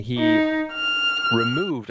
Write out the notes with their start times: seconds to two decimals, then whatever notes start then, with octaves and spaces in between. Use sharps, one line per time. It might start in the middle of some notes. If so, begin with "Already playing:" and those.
0.18 D#4
0.73 F6